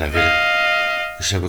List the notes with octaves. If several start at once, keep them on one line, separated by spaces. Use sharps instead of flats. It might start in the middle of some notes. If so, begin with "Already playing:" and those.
D#5 F5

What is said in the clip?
er will. Ich habe